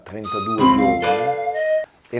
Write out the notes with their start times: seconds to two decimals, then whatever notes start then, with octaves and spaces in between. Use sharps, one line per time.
0.24 D#6
0.58 C#2 C4 B5
0.77 F5
1.02 A4 B4 D5
1.53 D#5